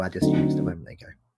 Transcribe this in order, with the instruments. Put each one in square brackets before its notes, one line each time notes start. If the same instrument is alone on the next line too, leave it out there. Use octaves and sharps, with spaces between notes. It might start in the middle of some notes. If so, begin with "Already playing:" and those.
[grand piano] D3 F#3 A3 C4 D#4